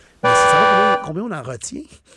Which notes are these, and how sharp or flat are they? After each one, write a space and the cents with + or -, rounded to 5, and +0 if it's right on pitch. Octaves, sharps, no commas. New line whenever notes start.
B4 +0 D5 -20 G5 +0